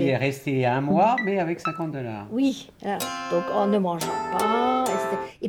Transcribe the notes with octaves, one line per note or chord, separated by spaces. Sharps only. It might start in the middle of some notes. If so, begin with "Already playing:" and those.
G3
B6
E6
C4 F4 C5
E2 G2 A4 A5
F#2 A4
A2 C3 E5 A5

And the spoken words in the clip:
pouviez rester un mois, mais avec 50 dollars. Oui, donc en ne mangeant pas, etc. Et